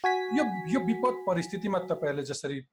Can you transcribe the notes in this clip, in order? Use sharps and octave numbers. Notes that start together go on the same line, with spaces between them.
F#4 G#5 B6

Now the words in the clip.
यो यो विपद परिस्थितिमा तपाईँहरूले जसरी